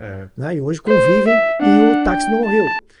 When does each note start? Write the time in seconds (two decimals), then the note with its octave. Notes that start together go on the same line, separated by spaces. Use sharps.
0.87 C5
1.28 E5
1.61 D4 F#5
2.09 G5
2.45 A5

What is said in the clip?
É. né? E hoje convivem e o táxi não morreu.